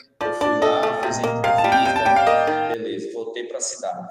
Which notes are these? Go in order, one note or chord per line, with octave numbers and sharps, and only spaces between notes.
F3 D5
D4 D5
A4 D#5
A3
C3
A#3
C3 F5
A5
G3
G5
C3 G5
A5
G3 G5
F5
A#3 D#5
D#3